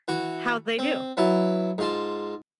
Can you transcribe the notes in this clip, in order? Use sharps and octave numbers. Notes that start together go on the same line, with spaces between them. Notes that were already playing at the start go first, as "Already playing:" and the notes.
E3 F#4 C#6
C4
F#3 B3 E4 A5
G#2 F4 A5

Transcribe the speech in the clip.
how they do